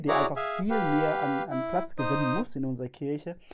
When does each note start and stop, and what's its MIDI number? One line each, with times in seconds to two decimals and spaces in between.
0.08 0.26 64
0.08 0.26 66
0.08 0.26 68
0.08 0.26 73
0.08 0.26 74
0.08 0.26 82
0.36 0.59 68
0.36 0.59 76
0.36 0.59 77
0.36 0.59 80
0.70 1.43 67
0.70 1.43 71
0.70 1.43 77
1.50 1.83 64
1.99 2.39 63
1.99 2.39 72
1.99 2.39 87